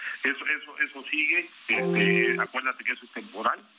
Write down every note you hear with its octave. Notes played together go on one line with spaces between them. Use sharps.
F3 F4 G4